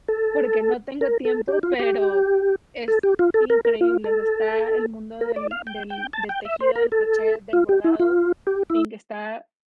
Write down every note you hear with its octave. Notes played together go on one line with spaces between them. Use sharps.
A4
A#4
A4
G4
F4
G4
A4
G4
F4
A4
A#4
A#4
F4
A4
A#4
D5
F5
G5
G5
A5
G5
E5
C5
A#4
A4
F4
G4
E4
F4
G4
E4